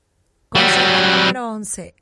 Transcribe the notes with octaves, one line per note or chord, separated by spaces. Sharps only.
F#3 G3